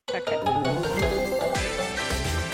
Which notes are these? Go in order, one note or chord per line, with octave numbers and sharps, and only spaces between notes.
B4 B5
D#4 A#4 A#5
G#4 G#5
E3 F#4 F#5
A#4 A#5
E3 G#4 G#5
E3
F#3